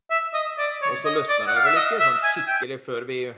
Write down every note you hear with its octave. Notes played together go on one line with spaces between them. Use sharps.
E5
D#5
D5
C#5
D#5
D5
F#5
F5
E5
D#5
E5
G#5
G5